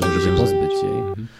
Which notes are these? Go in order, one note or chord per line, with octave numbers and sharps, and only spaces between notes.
G4